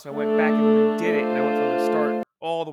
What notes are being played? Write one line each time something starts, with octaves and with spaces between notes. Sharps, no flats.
A3 D4 A4
A3 D4 F4 A4 C5